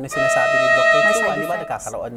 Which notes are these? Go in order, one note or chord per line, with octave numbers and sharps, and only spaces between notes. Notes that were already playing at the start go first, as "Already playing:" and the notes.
D#5 E5